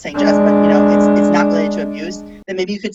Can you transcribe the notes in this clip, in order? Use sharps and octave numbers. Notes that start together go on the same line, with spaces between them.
G#3 D4